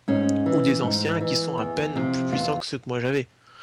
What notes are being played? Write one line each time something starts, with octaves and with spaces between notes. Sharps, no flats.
G#2 C#4
E3
G#2
E3
E2
C3 F3
E2 F4